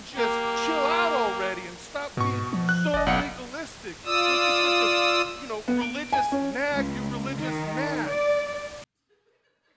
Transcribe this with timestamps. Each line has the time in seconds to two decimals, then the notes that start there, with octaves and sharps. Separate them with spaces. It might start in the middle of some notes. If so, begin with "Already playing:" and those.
0.14 A#3 G4
2.17 G#2 B2 C#6
2.53 F3
2.69 F#6
2.94 F#1 D5 D#5
3.06 B1 F#5 C#7
4.05 F4 D5 D#6 E6
5.68 B3
5.81 D7
6.13 G#5
6.32 C#4
6.73 C#2
7.37 D#3
8.08 D5